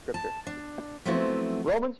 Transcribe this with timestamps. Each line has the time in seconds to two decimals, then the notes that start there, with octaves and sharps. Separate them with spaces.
0.14 A5
0.47 D4
1.05 F3 F#3 A3 B3 C4 E4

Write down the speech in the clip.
scripture. Romans